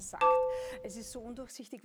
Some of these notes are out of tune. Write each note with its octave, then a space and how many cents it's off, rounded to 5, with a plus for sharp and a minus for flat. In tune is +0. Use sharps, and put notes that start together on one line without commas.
C5 -40 A5 +5 D6 -10